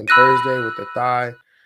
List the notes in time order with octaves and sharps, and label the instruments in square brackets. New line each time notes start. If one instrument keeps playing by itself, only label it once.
[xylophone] B5 E6 F#6 A#6 D#7